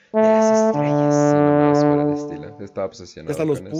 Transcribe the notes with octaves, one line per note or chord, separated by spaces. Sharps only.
A3
D3